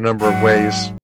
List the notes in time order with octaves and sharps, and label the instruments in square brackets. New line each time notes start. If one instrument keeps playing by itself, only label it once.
[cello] G#2 F#3 [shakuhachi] F#5